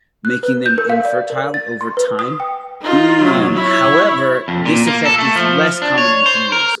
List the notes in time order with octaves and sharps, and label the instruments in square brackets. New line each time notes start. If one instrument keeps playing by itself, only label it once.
[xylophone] F#6
B4
G6
A#4
F5
D5
A#4
A6
C6
B4
D#6
G5
[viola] D#4 F4
F#3
E4 C#5
[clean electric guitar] F2
A#2
A#3
A4
A3
F3
D4
C#5
C5
A#4